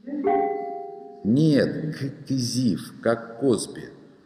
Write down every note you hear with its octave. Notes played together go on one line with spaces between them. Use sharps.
G4 G#4 F5 G5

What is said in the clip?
Нет, Гзив, как Козби.